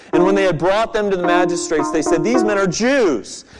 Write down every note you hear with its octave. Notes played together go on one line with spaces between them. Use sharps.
D#4 F4
D#4 F4
D#4 F4
D#4 F4
E4 F#4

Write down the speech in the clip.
And when they had brought them to the magistrates, they said, these men are Jews